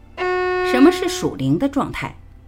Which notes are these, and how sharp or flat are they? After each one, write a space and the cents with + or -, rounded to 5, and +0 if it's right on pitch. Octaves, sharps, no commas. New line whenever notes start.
F#4 -25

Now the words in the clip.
什么是属灵的状态？